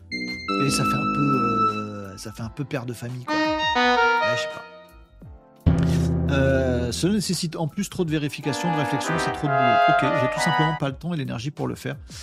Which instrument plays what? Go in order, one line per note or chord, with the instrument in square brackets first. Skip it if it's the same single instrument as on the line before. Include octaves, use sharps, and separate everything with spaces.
[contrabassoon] B1 [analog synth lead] C7
[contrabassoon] G2 [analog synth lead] E6
[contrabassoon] G#1
[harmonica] D#4
A#5
B3
A#4
D#5
[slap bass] E2 C3 E3 F3
[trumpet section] A#3 B3 D4 G#5
B3 C4 D#4 E4 F#4 G4
G#4 C5 E5 F5
D4 D#5
B3 F#5 G#5 A#5 B5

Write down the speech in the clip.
Et ça fait un peu, euh, ça fait un peu père de famille quoi. Ben, je sais pas. Euh, cela nécessite en plus trop de vérification, de réflexion, c'est trop de boulot. Ok, j'ai tout simplement pas le temps et l'énergie pour le faire